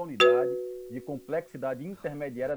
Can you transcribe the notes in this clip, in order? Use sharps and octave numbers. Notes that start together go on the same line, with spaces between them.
F#4 B4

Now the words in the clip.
unidade de complexidade intermediária